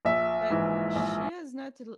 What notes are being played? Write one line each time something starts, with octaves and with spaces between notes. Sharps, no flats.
A#1 E5
G#2 E3
A#1